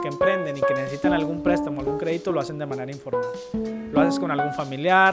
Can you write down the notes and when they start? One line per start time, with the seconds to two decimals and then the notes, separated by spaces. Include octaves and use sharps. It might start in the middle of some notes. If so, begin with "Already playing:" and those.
Already playing: F4
0.21 C#5
0.63 C#5
1.04 D4
1.46 D4
1.87 G#4
2.29 F4
2.71 G#4
3.13 B4
3.54 A3
3.97 C#4
4.39 F#5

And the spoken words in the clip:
que emprenden y que necesitan algún préstamo, algún crédito, lo hacen de manera informal. Lo haces con algún familiar,